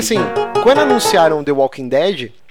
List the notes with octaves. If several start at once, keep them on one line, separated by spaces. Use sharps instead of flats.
D3 F#3 A#3 C#5
G#4
G#4
E3 G#3 B3 A4
G#4
A4